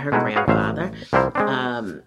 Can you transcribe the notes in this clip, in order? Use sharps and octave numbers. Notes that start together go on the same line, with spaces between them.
B2 G#3 A3 D#4 E4 F#4
F#4 G#4 B4 C#5 F5 F#5
A1 F#3 C5 E5 F5
C2 F3 G3 E4 C5 A#5
G#3 C4 D4